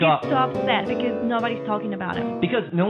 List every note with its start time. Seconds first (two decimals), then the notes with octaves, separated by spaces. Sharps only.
0.22 C#3 B3 C#4 F#4 G#4 D#5
0.54 G3 G#3 C4 G4 C5
0.85 F#2 A3 B3 D4
1.39 C#3 E3
2.13 B2 E3 A#3